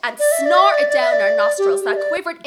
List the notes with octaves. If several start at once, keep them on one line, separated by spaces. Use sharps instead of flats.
D5
E5
D5
E5
D5
D5
E5
D5
G4
G4
E5
D5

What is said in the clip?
and snorted down her nostrils that quivered